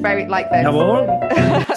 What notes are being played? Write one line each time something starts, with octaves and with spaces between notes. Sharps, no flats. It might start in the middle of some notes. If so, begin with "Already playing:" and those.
Already playing: G2 F3 A3 D4
E5
E5
B1 B2 B3 F5
E5
C5
D5
F5
E5
E2 C3 F3 E5